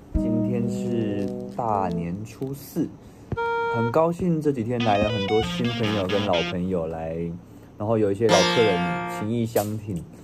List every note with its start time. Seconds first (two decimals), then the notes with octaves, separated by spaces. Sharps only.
0.15 G3 A#3 D#4
0.59 B2
1.70 A3
3.37 A#4
4.81 B3
4.95 D#5
5.10 B4
5.29 F#5
5.43 F3
5.65 A#3
5.84 F#2
6.09 A2
6.34 F3
8.29 F3 A#3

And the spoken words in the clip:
今天是大年初四，很高兴这几天来了很多新朋友跟老朋友来，然后有一些老客人情谊相挺，